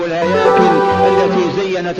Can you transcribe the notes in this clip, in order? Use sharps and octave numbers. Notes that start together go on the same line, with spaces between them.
F#2 B4
A4
G4 B4
F#3 A3
F#2
F#3 A3